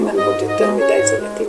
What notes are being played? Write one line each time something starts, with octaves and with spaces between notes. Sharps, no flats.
G#2 D#5
G#2
D#5
G#3
C#4 C#5
G#2
G#3